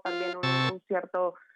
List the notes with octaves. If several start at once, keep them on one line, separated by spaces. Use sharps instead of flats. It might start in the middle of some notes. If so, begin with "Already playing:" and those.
F4
C3 A5 C#6 E6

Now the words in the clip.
también un, un cierto